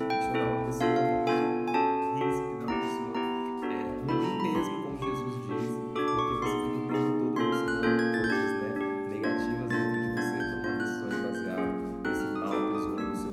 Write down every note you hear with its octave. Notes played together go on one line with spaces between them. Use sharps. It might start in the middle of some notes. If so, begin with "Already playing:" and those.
Already playing: C4 E4 A4
G5
C4 E4 A4
B3 D4 F4 A4 F5
F5
B3 D4 F4 A4 G#5
G#5
C#4 F#4 A4 A5
C#4 F#4 A4
B3 E4 G4 A#5
B3 E4 G4 A#5
B3 D4 F#4 A4
B3 D4 F#4 A4 B5
A#5
B5
D4 G4 C6
D4 G4 C#6
D4 F#4 A4
D4 F#4 A4 D6
D6
C#6
B3 D#4 G#4 C6
B3 D#4 G#4
A#3 C#4 F4 A4 C6
F6
F#6
A#3 C#4 F4 A4 G6
G#6
A6
G6
D4 G4 G#6
D4 G4
A#3 D4 F4 G#6
A#3 D4 F4 A6
A6
B3 D4 F4 G#6
G6
B3 D4 F4 G6
F#6
A#3 C#4 F4 G#4 F#6
G6
A#3 C#4 F4 G#4
C4 D#4 F#4 A4 F#6
F6
D#6
C4 D#4 F#4 A4 D6
D#6
A#3 D4 G4 E6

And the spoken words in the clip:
e te tornar uma pessoa muito ríspida, uma pessoa é, ruim mesmo, como Jesus diz, porque você fica o tempo todo buscando coisas né, negativas dentro de você tomando decisões baseadas nesse mau tesouro do seu